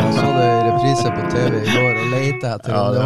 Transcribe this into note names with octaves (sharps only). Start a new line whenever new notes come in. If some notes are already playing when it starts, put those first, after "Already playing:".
Already playing: C#3 E3 A3 C#4
F4
D3 F3 G#3 C4 E4
F#4